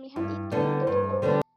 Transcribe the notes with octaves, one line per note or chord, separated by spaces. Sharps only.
G2 E4
D3 G3 B3 D4
C5
G2 B4
C5
D3 G3 B3 D4